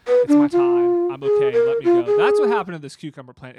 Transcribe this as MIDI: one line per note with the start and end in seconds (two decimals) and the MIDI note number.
0.08 0.22 71
0.28 0.45 62
0.52 1.07 65
1.24 1.48 68
1.53 1.78 70
1.84 2.00 65
2.06 2.56 68